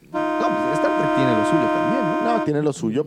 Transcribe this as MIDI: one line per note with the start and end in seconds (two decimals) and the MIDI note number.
0.14 2.43 63
0.14 2.43 65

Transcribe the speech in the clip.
No, pues Star Trek tiene lo suyo también, ¿no? No, tiene lo suyo,